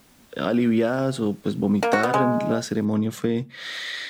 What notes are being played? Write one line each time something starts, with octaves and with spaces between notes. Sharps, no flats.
A#3
F#4
B3
G#3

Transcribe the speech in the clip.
aliviadas o pues vomitar en la ceremonia fue